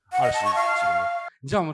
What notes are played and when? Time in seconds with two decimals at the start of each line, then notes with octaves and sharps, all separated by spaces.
0.12 F#5
0.23 D#5
0.34 A5
0.45 C#6
0.55 F5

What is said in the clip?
二十几分钟。你知道吗？